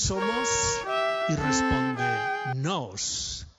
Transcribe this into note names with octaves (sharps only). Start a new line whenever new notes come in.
A#4 C#5
G4 E5
C4 A4
G#4 G5